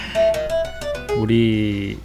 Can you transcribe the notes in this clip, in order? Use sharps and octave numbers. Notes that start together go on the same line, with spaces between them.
A3
D#3
E4
F#5
D5
B3
G#4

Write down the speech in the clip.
우리